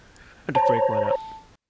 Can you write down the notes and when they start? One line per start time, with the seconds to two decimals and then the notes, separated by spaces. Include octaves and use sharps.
0.55 C5 C#5 A5 A#5